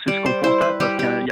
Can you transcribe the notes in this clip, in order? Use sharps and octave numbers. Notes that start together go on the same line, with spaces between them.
G3 D5
C5
E4 C5
B4
G3 G4
G4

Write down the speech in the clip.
c'est ce qu'on constate parce qu'il y,